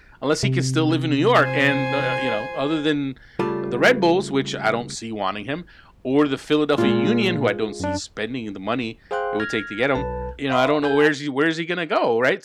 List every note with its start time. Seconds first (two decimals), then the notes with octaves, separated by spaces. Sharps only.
0.43 C3
1.41 C5 G#5
3.39 C#3 G3 A3 F4
6.78 A#2 G#3 F4
7.80 F#2 D4
9.11 G#4 C5 F5 G5 C6 F#6
9.40 F6 G#6 A#6
9.95 B1 B4 A5
10.50 E5 F5 B5 C6
10.82 A4 G#5 G6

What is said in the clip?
unless he can still live in New York. And uh, you know, other than the Red Bulls, which I don't see wanting him, or the Philadelphia Union, who I don't see spending the money it would take to get him. You know, I don't know where's he where's he gonna go, right?